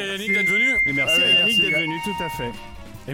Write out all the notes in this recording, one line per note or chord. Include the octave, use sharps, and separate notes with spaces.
C7
F7
C#7
A#5